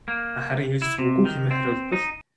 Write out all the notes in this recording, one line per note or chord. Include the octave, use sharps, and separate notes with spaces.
A#3
E4
C3
D#3
C4
D#4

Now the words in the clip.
Харин Есүс үгүй хэмээн хариулбал